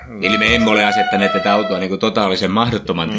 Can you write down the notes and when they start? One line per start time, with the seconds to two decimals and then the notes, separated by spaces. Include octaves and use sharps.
0.24 E5
0.72 F#5
1.20 E5